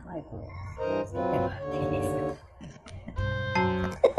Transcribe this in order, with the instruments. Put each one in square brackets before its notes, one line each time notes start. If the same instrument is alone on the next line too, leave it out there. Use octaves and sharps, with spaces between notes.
[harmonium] G2 E3 A#4 C5 D#5 A#5
F#3 C4 F4 B4
D#2 D3 C#5
[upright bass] B1 G2 [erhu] C5
[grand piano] F#2 [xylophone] A5 C7